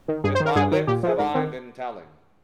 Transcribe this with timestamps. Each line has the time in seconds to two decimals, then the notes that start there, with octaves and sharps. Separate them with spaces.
0.08 D#3
0.24 G2 G#4
0.35 C5
0.40 D#3
0.45 A#4
0.56 G2 G#4
0.71 D#3
0.87 A#2 G4
1.03 F3
1.08 G#4
1.19 G#2 A#4
1.34 D#3 C4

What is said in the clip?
With my lips have I been telling